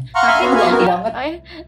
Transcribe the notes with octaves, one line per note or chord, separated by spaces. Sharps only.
F5 F#5 A#5 C6 C#6 F6
E5 F5 G#5 B5 C6
B3 F#4
F5 G#5
B3 F#4 A#4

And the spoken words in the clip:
tapi waduh tuh dia banget Oh, iya.